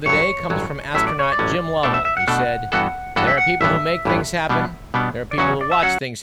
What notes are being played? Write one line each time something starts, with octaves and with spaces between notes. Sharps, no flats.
A1 G2 F#3 C#5
A1 G2 F#3
A1 A2 F#3 C#4 E5
D5
C#5
D5
A1 A2 F#3 C#4
B2 A3 D4 A4 D5
E5
E5
F#5
B2 A3 D4 A4 F#5
G2 E3 B3 F#4 A4 F#5
G2 E3 B3 F#4 A4 F#5
E5
F#5
A1 G2 E3 B3 E5
A1 G2 E3 B3
B2 G3 B3 D4
B2 G3 B3 D4
D5
E2 C#3 F#3 C#4 F#4 C#5
D5
E5
F#3 C#4 F#4 F#5